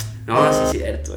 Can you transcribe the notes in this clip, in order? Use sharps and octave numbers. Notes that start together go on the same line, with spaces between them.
D#3 G#3 C4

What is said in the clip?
No, sí, cierto.